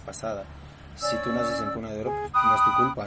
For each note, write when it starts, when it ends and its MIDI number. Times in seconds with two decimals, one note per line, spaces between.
1.01 1.75 61
1.01 1.75 74
1.01 1.75 88
2.04 2.27 68
2.35 2.91 79
2.35 2.91 83
2.35 2.91 87
2.35 2.91 90